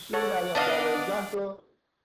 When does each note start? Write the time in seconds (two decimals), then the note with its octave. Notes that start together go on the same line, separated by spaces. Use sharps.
0.13 A4 C#5 F#5 D6
0.55 B3 D4 D#5 F5 A5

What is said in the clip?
سوره مریم دوازده تا